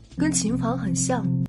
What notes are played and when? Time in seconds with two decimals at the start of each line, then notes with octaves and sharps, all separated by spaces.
0.18 C3 F3 C4
0.52 C3 F3 C4
0.88 C3 F3 C4
1.24 C3 F3 C4